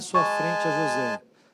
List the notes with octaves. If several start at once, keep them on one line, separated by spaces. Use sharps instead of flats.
G#3 G#5 A5 C#6